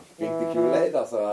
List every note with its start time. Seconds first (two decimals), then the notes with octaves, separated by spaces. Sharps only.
0.20 E3
0.54 E3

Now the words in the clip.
Drink the Kool-Aid, altså.